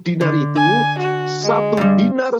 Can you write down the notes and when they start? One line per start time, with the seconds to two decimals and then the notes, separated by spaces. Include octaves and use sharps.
0.21 D3
0.56 G#5
1.00 F#4
1.42 G#3
1.77 G2 G3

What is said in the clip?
dinar itu? Satu dinar